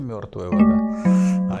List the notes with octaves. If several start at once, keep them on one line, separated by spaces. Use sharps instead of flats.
G#3
A3
F#3